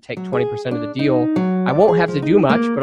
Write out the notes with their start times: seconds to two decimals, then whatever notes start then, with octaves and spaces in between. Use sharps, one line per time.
0.17 F#3
0.33 G#4
0.71 D4
0.99 D#4
1.36 F#3
1.68 D5
1.88 G#4
2.08 F3
2.22 D#4
2.49 A#3